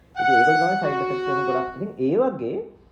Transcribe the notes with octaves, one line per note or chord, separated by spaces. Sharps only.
F#5
F#4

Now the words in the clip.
ඉතින් ඒගොල්ලෝ තමයි සයිඩ් එහෙම ගොඩක්. ඉතින් ඒ වගේ